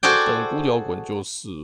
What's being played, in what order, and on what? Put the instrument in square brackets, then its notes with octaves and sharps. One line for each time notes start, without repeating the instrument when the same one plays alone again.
[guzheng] F#4 G#4 A4 C5 D5 G5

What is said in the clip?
但是孤独摇滚就是